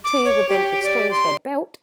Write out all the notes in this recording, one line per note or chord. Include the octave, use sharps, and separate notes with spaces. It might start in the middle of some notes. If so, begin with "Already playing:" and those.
D6
C#5
G4
D5
C6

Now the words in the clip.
two would then exchange their belt